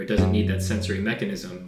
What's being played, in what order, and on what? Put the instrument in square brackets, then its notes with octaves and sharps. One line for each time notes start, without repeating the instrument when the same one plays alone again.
[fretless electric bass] F#2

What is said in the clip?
it doesn't need that sensory mechanism,